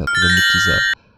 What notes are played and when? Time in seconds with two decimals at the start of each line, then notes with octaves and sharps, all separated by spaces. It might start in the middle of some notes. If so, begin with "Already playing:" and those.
0.07 F6
0.15 A6
0.22 G6
0.30 A#6
0.37 F#7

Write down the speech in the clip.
hat oder mit dieser,